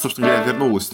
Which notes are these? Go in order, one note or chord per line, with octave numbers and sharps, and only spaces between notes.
A3 D4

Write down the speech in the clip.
собственно говоря, вернулось,